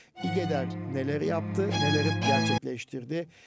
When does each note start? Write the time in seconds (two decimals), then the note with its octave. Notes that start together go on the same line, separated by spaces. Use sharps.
0.18 G#2 F3 F#5
1.21 G#2 F3
1.71 G#5
2.23 A2 E3 G#5